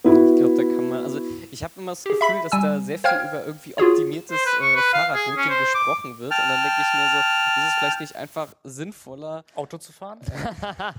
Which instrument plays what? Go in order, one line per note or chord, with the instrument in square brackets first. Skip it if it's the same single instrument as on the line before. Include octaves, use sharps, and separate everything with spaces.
[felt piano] B3 E4 F#4
[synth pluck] G4 G#4
E5 B5 B6
G3 G#5 E6
C5 C#5 F5 G5 F6 G#6
F4 F#4 G#4 C#5
[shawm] C5
B4
C#6
B4
F5
G#4
C#4
C5
D6
[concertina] G5 A5 F6